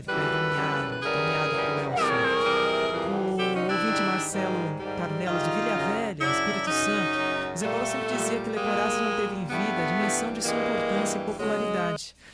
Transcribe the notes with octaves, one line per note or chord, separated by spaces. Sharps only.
F#2 C#3 E3 G3 A4 B4
F#2 C#3 E3 G3
B4
F#2 C#3 E3 G3 G#4 A#4
F#2 C#3 E3 G3
F2 C3 E3 G3 G#4 A#4
F2 C3 E3 G3
F2 C3 E3 G3
F2 C3 E3 G3 G4 A4
C#4 D#4
D4 E4
G#2 D#3 G3
G#2 D#3 G3
G#2 D#3 G3
G#2 D#3 G3 D#4 F4
F#2 C#3 F#3
F#2 C#3 F#3 D4 E4
F#2 C#3 F#3 C#4 D#4
F#2 C#3 F#3
A#2 G3 A3
A#2 G3
A#2 G3 G#3 A#3
A#2 G3
G2 E3 G3 A3 B3
G2 E3 G3
G2 E3 G3 G#3 A#3
G2 E3 G3
E2 C#3 F#3 G#3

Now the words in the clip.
Ele pede um miado, então miado para o Elson. O ouvinte Marcelo Carnelos de Vilha Velha, Espírito Santo. Zé Paulo sempre dizia que Leporassi não teve em vida a dimensão de sua importância e popularidade,